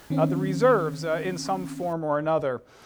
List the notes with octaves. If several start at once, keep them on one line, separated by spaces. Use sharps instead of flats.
D#3 C4 C#4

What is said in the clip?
uh, the reserves uh, in some form or another.